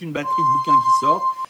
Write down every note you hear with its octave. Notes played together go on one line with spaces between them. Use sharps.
C6